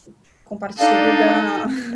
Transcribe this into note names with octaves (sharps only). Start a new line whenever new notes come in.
D4 D#4 A4 F5